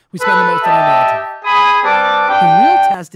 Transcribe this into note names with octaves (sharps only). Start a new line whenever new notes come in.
A4 B4
G4 D#5 E5 A5
G#4 G#5 B5 D#6
G3 C4 B4 A5 D6
D4 G4 G5